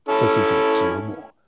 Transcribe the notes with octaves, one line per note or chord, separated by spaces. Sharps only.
C#4 E4 A4